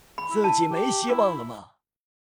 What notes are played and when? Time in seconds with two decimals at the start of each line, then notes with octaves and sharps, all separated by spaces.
0.18 B5
0.31 E4
0.44 A5
0.70 G4
1.02 G4
1.09 E4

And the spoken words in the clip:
自己没希望了吗？